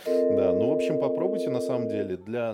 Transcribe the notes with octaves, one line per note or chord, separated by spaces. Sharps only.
C4 F4 A4 A#4 D#5